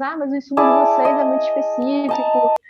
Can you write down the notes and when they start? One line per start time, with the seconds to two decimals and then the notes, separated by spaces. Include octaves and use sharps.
0.57 E4 G#4 D5 A5
1.05 D#5
2.09 D#5 A5 A#5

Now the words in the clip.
Ah, mas o insumo de vocês é muito específico,